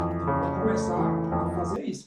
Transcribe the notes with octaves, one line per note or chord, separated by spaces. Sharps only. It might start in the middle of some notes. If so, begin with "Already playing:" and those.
Already playing: F2 E3
C#3
A3
E3
F2